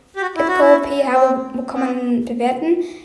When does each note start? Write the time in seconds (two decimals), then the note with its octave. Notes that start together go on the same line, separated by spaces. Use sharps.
0.16 G4
0.22 F#4
0.36 E4
0.49 F#4
0.60 E4
1.12 C4
1.73 B3